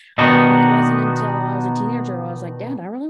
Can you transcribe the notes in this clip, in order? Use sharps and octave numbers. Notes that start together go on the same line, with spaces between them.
B2 D#3 B3 D4 D#4 F#4